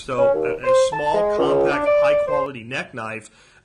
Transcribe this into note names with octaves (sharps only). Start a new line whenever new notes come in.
C#4
D#2
C5
A5
G#3
C#2
D4
D5
C5